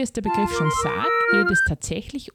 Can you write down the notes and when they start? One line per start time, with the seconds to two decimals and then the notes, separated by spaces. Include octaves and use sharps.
0.25 F4 A5
0.50 A#4 D6
0.63 C6
0.75 A#4 E6
0.82 D6
1.01 A#4 E6
1.27 F4 F6
1.47 F6
1.52 G6